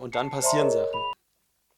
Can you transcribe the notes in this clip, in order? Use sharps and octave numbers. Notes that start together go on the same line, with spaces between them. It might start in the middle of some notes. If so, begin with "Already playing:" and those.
A5 C7 C#7
C5 D5 E5 A5 A#5 C6
G#4 A#4 C#5 D#5
B5 F7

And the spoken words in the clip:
und dann passieren Sachen.